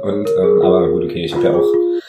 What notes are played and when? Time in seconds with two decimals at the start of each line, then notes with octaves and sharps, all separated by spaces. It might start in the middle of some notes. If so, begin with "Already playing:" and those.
Already playing: C#5
0.25 A#4
0.43 G#4
0.63 F4
1.36 F4
1.55 G#4
1.74 F4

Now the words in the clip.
Und ähm, aber gut, okay, ich habe ja auch